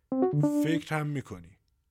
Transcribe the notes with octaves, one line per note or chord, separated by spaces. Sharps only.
C4
F#4
D3
D4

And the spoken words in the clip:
فکر هم می‌کنی.